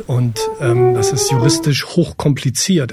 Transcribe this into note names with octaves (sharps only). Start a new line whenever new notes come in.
A4
F4
F#4
G4
G#4
A#4
E4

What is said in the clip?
Und ähm, das ist juristisch hochkompliziert.